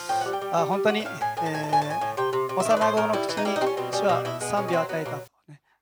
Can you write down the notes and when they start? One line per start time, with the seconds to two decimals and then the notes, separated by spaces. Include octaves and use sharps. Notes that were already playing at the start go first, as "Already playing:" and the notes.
Already playing: F3
0.09 A2 G5
0.21 G3 F#5
0.33 G5
0.42 G3
0.57 G3
0.73 G3
0.89 A3 F#5
1.00 E5
1.05 A2 F5
1.21 A2 G#5
1.37 A2 G#5
1.46 A5
1.54 A3 G#5
1.63 A5
1.69 A2 G#5
1.82 A5
1.85 A2
1.90 G#5
2.01 A2
2.17 C3 G5
2.33 C3
2.49 C3
2.60 E5
2.65 D#3
2.70 D5
2.77 B4
2.81 A2 C5
2.97 A2 A#4
3.13 G3 E4
3.29 E3 E4
3.37 D#4
3.45 G3 E4
3.56 D#4
3.61 G3 C4
3.66 C#4
3.77 B2 C4
3.93 G3 C#4
4.09 B2 D4
4.25 B2 E4
4.41 G#3 B3
4.57 B2 C#4
4.68 C#4
4.73 F#3 C4
4.89 F#3 B3
5.05 B2 A#3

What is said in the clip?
あ本当に、えー、幼子の口に主は賛美を与えたと、ね、